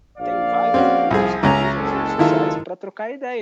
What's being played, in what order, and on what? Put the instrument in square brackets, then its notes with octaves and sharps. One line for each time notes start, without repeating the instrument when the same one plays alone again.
[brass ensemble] A#1 D5 F5
[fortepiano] C4 C#4 F#4
[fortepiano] C2 G#4 [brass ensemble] F3
[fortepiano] C#2 C#3 C#4 [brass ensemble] E5 A#5
[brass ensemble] F#1 G#3 A4
[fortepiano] D#3 E4 F4